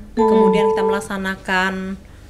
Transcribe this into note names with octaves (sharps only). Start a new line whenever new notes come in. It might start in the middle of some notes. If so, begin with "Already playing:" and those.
A4 A5 B5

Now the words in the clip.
kemudian kita melaksanakan